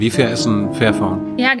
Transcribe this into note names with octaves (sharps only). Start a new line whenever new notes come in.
F3 D4
D3 D#4
C4 E4
E4
G#3 D#4
G#3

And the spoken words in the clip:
wie fair ist ein Fairphone? Ja,